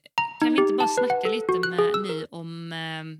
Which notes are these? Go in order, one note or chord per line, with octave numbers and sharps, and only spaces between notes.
A#5
D#4
G4
A5
B4
F#5
A4
F#4
F#6
G#4
E6
A#4